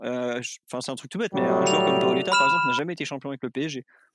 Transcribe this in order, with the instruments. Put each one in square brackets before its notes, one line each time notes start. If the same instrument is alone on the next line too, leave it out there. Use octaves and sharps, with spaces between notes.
[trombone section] A2 F#3 G3
[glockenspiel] F7
B5 F6 E7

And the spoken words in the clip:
Euh, enfin, c'est un truc tout bête, mais un joueur comme Paoletta, par exemple, n'a jamais été champion avec le PSG.